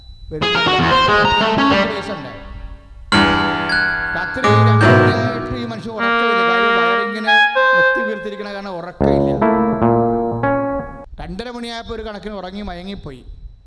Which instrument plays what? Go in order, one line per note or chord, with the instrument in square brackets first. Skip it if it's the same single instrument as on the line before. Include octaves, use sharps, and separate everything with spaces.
[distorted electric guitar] G#4
A#4
F#4
E2
C5
G#3
A#5
A3
C#4
G3
[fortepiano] E2 G2 [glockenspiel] F6 F#7
[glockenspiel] F#6 G#6
[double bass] A2 [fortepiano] G#3 [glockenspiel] D6
[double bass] G#2 B2 [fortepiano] D#3 F#3 E4 [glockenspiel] G6
[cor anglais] A#3
G#5
C5
[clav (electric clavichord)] C#2
A3 A#3 E4
A#2
C#4